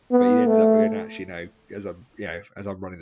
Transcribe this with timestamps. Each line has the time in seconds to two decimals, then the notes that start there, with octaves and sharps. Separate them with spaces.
0.11 B3
0.47 A3